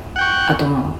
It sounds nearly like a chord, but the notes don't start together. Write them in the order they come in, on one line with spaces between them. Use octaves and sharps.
F#5 G5 C#6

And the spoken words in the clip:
あともう